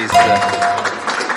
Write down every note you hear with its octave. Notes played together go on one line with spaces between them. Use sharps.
B4 F5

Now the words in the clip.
Uh, so